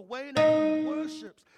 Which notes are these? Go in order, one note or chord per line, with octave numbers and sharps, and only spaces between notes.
D#4